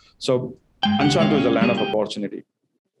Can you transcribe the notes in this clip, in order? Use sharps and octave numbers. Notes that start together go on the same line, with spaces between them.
G2 G#3 G5
C#2 G4 F#5
C#2 G#3 C#5 F5
C#4
G3 A#3 G4 G#4
G5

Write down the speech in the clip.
So Anchanto is a land of opportunity.